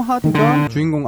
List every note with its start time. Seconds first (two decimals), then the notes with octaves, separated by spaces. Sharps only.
0.24 D#3
0.35 D3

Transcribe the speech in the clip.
하디가 주인공